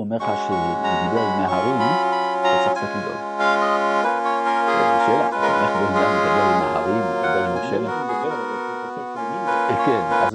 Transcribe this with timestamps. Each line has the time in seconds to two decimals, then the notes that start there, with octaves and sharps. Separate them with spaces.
0.20 G#3 C#4 F#4 C#6
0.52 C#6
0.84 A#5
1.16 B5
1.48 F#3 C#4 F4 C#6
1.80 B5
2.12 B5
2.44 A#5
2.76 G#3 C#4 F4 G#5
3.40 F5
3.61 D#5
4.04 A#3 C#4 F4 B4
4.25 C#5
4.46 A#4
4.67 G#4
5.00 A#4
5.31 G#3 C#4 F4 B4
5.43 A#4
5.53 B4
5.74 A#4
5.95 G#4
6.59 F#3 A#3 F4
7.23 F#5
7.55 G#5
7.87 B3 F#4 A#4
8.08 G#4
8.29 A#4
9.15 A#3 C#4 F4
9.47 B4
9.79 C#5
10.11 B4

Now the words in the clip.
אומר לך שהוא דיבר עם ההרים, אתה צריך קצת לדאוג. כן, זו שאלה, איך בן אדם מדבר עם ההרים, מדבר עם השמש? מלך מדבר, אבל שהוא חושב שעונים לו. כן, אז,